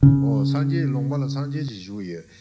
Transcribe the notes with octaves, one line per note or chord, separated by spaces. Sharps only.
C#3